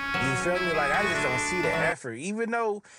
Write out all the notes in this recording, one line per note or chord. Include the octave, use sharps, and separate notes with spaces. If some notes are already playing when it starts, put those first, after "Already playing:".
Already playing: C#4
F#3
E4
G#4
G#3 F#4
A3
G#3 D4
E3
F#3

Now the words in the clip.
You feel me? Like I just don't see the effort, even though